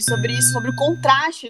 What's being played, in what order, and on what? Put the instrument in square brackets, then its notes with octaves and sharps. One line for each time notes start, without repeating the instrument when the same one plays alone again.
[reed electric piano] B2 [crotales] G6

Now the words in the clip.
sobre isso, sobre o contraste